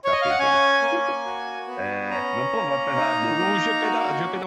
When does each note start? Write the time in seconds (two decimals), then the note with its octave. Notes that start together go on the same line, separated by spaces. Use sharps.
0.05 C#5
0.12 D#5
0.22 F5
0.30 F#5
0.39 C#4 G#5
0.82 A#3
1.26 F#4
1.68 B3
2.10 C#4 A#5
2.54 A#3
2.96 D#4
3.39 A#3
3.81 F#4
4.25 C#4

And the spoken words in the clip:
capítulos. É, meu povo, apesar do. O GP da, o GP da